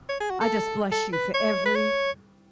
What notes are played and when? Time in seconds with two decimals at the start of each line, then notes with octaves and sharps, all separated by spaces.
0.09 C#5
0.20 G#4
0.30 F#4
0.41 A4
0.92 A4
1.13 B4
1.34 C#5
1.66 B4
1.75 C#5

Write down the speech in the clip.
I just bless you for every